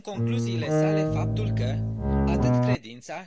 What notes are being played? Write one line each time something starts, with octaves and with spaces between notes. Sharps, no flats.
A#2
D#3
A1
C#2
B2